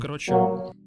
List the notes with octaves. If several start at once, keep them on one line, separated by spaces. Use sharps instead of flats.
F#3 A#3